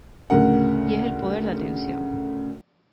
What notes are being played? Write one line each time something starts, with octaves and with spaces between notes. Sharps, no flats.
D2 A2 C#3 A#4 F#5